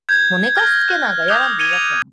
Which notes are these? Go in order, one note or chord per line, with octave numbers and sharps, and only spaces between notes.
G6 G#6
F6 A#6 G7
F#6
D6 D#6 F#6 G6 F7 G7
G#6 C#7 D#7 F7 G7
F7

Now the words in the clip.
もう寝かしつけなんかやらんでいいわけやん。